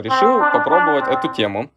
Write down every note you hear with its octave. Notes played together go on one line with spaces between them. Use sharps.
C4
D4
D4
C4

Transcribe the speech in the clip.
Решил попробовать эту тему.